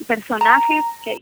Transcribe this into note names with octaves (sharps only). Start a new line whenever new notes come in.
A#5